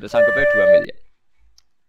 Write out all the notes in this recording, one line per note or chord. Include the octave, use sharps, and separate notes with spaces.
D5